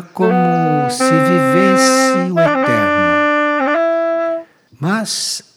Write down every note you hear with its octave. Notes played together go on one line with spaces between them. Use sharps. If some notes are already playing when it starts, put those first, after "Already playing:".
A3
B3
C4
E4
D4
C4
D4
C4
D4
E4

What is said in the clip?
como se vivesse o eterno. Mas